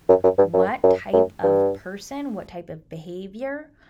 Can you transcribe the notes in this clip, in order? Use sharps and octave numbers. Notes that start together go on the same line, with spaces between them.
F#2
F#2
G2
F#2
F#2
F#2
G2